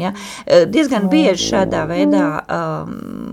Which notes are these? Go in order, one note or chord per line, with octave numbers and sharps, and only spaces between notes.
F#3
A1
D4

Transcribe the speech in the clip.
jā, diezgan bieži šādā veidā um,